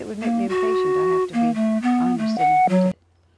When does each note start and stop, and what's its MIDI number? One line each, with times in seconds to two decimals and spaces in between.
0.22 0.46 58
0.49 1.24 66
1.33 1.53 58
1.54 1.78 57
1.82 2.17 59
2.18 2.36 57
2.38 2.66 78
2.69 2.88 54